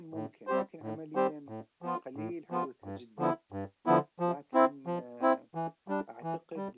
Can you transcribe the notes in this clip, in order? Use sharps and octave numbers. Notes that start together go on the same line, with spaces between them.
A2
G3 C4 G4 C5
A2
G3 C4 G4 C5
A2
F3 B3 F4
A2
F3 B3 F4
G2
D3 F3 B3 E4
G2
D3 F3 B3 E4
F3
C4 E4
F3
C4 E4
E3
G3 D4
E3
G3